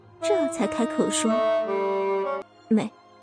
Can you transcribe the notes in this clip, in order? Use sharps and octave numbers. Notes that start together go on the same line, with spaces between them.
E4
D#4
A3
G3
C#4